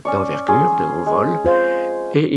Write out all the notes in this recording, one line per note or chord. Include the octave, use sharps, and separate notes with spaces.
C#4 D5 C#6
C#4 G#4 C6
G#3
F4 C5 F5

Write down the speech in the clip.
d'envergure, de haut vol, et